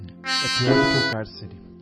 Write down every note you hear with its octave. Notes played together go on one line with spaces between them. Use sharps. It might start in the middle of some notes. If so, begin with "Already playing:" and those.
C4
C#3 E4 G#4 B4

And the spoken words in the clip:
É, é pior do que, é pior. o cárcere.